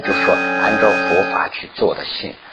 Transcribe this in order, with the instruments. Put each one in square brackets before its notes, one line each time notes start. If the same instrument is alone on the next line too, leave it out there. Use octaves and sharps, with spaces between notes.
[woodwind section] D3 F#3 C#4 G5 G#5 D#6